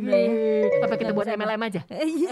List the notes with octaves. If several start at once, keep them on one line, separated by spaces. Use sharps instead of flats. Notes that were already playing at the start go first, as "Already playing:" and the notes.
D5
B4
C#5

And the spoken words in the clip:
Udah ya. Apa kita buat MLM aja?